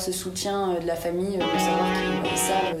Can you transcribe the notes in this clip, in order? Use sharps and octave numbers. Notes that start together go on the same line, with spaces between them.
E4 G#4 B4 C#5
D#3 F#3
F#4 A#4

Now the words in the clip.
ce soutien euh, de la famille, de savoir qu'ils bah, savent